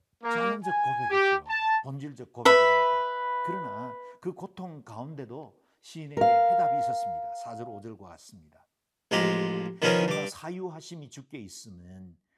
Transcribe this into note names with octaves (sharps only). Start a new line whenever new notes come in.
A#3
G#5
G4
A5
B4 E5 B5
A#4 F5
A1 F3 G#3 G4 A#5
D#3 F3 B3 C#4 G#4 A#4
G2 D6